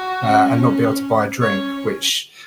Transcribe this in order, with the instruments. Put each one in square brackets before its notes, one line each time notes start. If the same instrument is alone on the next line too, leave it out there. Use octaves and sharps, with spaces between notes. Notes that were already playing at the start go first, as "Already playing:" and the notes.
Already playing: [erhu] F#4
[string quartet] C#4
C#4
[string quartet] C#4 [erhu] C#5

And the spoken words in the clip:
uh, and not be able to buy a drink, which